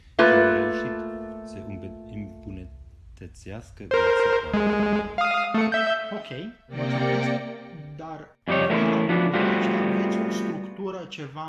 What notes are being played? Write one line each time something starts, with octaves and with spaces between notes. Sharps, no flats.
A3 A#3 F4 B4
A#4 C5
G#3
F5 D#6
A3 C#7
E5 G6
C3 A#3 D5 G5 A#6 C#7
F2 G3 G#3 D#4 C#5
E3 A3 B3 C#4 E4 A#4
F3 B3 D4 F#4
G3 A3 B3 C4 F4 F#4